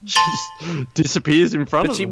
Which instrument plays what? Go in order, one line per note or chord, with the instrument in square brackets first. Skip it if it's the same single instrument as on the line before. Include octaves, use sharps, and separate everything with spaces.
[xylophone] A5 C6 A6 G7